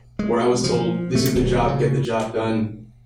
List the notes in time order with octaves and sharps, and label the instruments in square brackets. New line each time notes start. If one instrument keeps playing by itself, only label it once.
[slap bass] G#3
F3
A3
D1
C#3